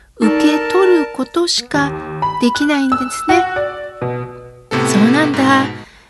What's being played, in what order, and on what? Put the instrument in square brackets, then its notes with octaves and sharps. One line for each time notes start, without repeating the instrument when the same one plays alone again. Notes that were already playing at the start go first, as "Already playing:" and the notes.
[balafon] D#4 [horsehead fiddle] A4 D5 [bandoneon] A#4 A5
[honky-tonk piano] D#2
B5
F#6
E6
F#4
D5
B2
[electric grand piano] A2 C3 B3 A4
G#2 B2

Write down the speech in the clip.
受け取ることしかできないんですね。そうなんだ。